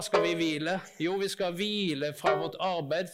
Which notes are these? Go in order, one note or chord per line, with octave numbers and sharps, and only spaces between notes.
G#3 B4 D5
G3 F#4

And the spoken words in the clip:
skal vi hvile? Jo, vi skal hvile fra vårt arbeid.